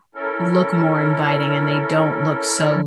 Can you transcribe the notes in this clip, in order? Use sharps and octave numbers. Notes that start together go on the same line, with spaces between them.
C#4 E4 A4 A#4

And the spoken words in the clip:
look more inviting and they don't look so mm-hmm.